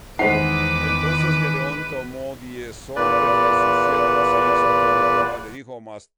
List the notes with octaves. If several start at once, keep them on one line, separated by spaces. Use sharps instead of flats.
E2 D#3 G#3 D#4 B4 C5 F#5 D6
E2 A#2 B4 D5